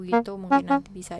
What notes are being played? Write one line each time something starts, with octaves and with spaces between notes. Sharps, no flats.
A#3
C#4
C#4